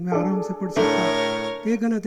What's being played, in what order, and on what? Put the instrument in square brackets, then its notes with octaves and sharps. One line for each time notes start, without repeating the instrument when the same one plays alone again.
[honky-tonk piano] D4 G#4 A4
[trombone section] A2 [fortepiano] D3 A3 [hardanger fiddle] A#4 C#5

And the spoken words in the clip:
मैं आराम से पढ़ सकता हूँ। तो ये गलत